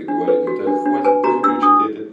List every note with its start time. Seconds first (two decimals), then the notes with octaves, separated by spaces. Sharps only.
0.08 D4
0.28 B4
0.47 F#4
0.67 D4
0.85 D4
1.05 B4 G#5
1.24 F#4 A#5
1.43 D4 E6
1.62 D4 D#6